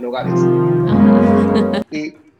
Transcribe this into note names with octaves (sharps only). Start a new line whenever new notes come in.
C3 D#3 F3
F#2 C#3 G#3 A#3 B3 C#4